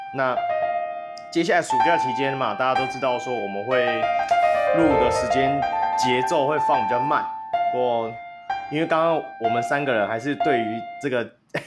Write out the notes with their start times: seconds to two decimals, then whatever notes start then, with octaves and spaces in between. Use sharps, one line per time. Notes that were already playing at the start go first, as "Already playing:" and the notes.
Already playing: G5
0.36 F5
0.49 D#5
0.62 F5
1.70 A5
1.80 G5
2.75 G5
3.71 D#5
3.87 G5
4.03 F5
4.19 G5
4.31 F5
4.43 D#5
4.55 D5
4.67 C5
4.78 A#4
4.90 A4
5.02 A4
5.15 D#5
5.30 F5
5.46 F5
5.62 G5
5.72 A5
5.82 G5
5.93 A5
6.03 G5
6.13 A5
6.23 G5
6.57 A5
6.74 G5
6.90 A5
7.53 F5
8.50 G5
9.44 F5
10.40 F5